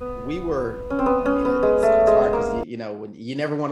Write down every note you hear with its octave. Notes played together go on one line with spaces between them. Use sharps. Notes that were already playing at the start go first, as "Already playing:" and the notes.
Already playing: B3
C#4
C4
B3
C#4
B3
G#3
A3
G#3
A#3